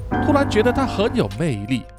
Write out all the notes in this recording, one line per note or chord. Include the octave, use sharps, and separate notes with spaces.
G1 D2 C4 D4 F#5 G6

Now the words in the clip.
突然觉得他很有魅力，